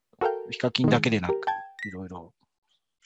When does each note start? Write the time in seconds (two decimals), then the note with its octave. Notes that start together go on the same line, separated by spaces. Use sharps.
0.21 F#4 A4 A#4 F5 G5
0.84 D#3 G#3
1.29 G4 A#4
1.47 G5 A5 G#6
1.79 A#6 B6